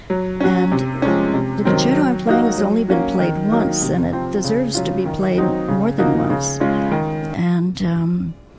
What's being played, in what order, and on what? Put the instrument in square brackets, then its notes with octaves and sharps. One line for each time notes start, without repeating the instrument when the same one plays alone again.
[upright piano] F#3
C#4 F#4
C3
F3 G#3 C#4
C3
D#3 F#3 C4
F#3
A#3 D#4 F#4
F#3
A#3 C#4 F#4
D#3
F#3 A#3 D#4
C3
F3 C4
C#3
F#3 C#4 F4
D#3
F#3 C4 D#4 F#4
C#3
F3 A#3 D#4 F#4
C#3
G#3 C#4 F4
D#3